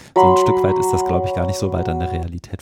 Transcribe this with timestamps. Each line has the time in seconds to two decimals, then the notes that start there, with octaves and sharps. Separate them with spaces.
0.16 F#3 B5 C6